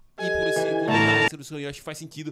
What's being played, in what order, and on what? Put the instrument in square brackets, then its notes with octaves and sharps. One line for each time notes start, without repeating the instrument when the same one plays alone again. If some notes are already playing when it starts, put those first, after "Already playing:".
[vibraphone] G4 A4 D#5 [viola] G#5
[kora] E3
[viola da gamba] A2 E3 A#4 [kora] D3 A3 [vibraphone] B3 [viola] A5 A#5